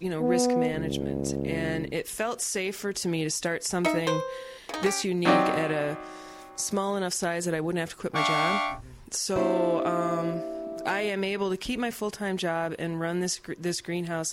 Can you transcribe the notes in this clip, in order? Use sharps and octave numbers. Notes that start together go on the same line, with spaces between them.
B3
C#2
D#4 E5
B4 C5
C#3 D#4
C#4 G4
F#3 C4 D#4 G4 D5 D#5
D4 E5 F5 G5 C#6
A#3 D4 E4 G4 C5 D5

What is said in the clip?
you know, risk management, and it felt safer to me to start something this unique at a small enough size that I wouldn't have to quit my job. So um, I am able to keep my full time job and run this gr- this greenhouse